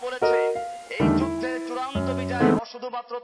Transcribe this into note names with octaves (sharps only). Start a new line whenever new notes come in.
F#4 A#4 D#5
F5
E2 D3 D#3 G3 A3
E4
F#2
D#3 E3 G#3 A3 B3 C4